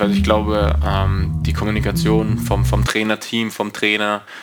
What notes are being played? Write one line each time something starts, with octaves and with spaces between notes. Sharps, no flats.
G3
D#2
D2
F#1
D#2
D#1
C2
E3
A#2
B1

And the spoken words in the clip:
Also ich glaube, ähm, die Kommunikation vom, vom Trainerteam, vom Trainer,